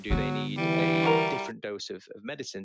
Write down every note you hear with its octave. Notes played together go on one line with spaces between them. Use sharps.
D3 F#3 B3
E3 G3
E4 F#4 A#4